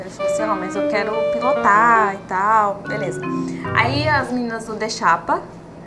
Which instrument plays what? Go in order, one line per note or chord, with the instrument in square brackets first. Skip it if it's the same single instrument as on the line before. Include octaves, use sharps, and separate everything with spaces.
[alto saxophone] D5
D#4
D4
A3
D5
D5
A#3
E3
G4
[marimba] D3 C#4 F#6
F#4
F3 C4 E4
G2 B2 D#3 G3 D6 F6
F2 B2
F5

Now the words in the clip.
ele falou assim, ó, mas eu quero pilotar e tal, beleza. Aí as meninas do The Chapa